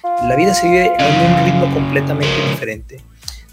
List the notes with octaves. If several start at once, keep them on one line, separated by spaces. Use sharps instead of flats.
F4
F#2 C#3
F#2 C#3 F3